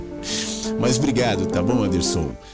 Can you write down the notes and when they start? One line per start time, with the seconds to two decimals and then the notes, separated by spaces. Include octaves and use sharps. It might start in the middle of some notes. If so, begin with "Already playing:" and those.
Already playing: F3 D4
0.11 D4
0.29 A3
0.46 A3
0.64 A3
0.82 A3
1.00 C#3
1.17 F#3
1.35 A3
1.52 C4
1.70 C4
1.87 G3
2.05 F4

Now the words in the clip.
Mas obrigado, tá bom, Anderson?